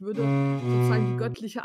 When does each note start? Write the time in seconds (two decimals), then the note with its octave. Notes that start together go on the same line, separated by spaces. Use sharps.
0.16 C#3
0.63 B2